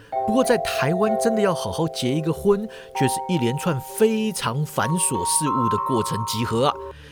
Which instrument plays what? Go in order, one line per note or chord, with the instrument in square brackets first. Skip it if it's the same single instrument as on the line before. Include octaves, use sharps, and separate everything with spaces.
[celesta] G4 C5 E5 G5
F5
E5
G4 C5 E5 G5
G4 C5
G4 C5 G5 A#5
G4 C#5
G4 C#5 A#5 C#6
A#5 C#6
C6 E6
G4 C#5 A#5 C#6
G4 C#5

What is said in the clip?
不过在台湾真的要好好结一个婚，却是一连串非常繁琐事务的过程集合啊。